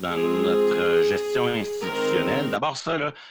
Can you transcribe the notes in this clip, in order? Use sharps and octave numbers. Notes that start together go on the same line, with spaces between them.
F3 G#3 C4 G#4
D#3 G#3 C4 A#4
A#4